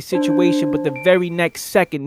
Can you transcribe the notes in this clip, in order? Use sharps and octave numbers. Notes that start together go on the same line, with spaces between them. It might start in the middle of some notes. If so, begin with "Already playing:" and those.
D4 C5
D7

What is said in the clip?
situation? But the very next second,